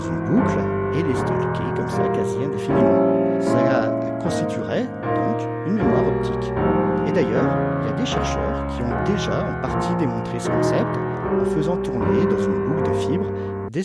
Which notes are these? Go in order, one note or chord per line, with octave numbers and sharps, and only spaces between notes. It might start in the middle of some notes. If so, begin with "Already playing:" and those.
Already playing: G#1 G#2 E3
G1 G2 G3
E1 E2 B2 G#3
A#2 G3 A#3
A#1 A#2 G3 C#4 E4
A#2 G#3 C#4 E4
G#2 D#3 A#3 D#4
A#2 A#3 D#4
B1 B2 G3 A#3
A#1 G#2 D#3 G3
E2 C#3 G#3
C#2 C#3 G#3
E2 B2 G#3
A#1 A#2 A#3
E1 E2 B2 G#3 D#4
B1 B2 G3
G#1 G#2 G3
G2 G3 A#3